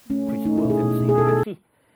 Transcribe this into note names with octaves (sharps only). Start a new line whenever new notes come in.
A3 C#4
A3
A3 D#4
E4
B2
G#4
B2
B2
G#4
B2 A4
A4